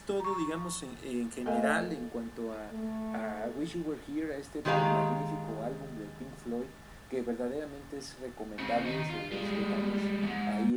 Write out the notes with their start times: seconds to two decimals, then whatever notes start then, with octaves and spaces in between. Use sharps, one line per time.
0.20 A#5 C#6
1.46 A3 A4 A#4 D#5 F5 G#5
2.72 A3
4.65 D#3 G#3 G4 B4 F5 A#5
8.59 C#3 C4
8.85 D#3 D#4
9.10 F4
9.32 G3 G#3
10.23 E2 G#2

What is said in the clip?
todo, digamos, en, en general en cuanto a, a Wish You Were Here, a este magnífico álbum de Pink Floyd que verdaderamente es recomendable, se los dejamos ahí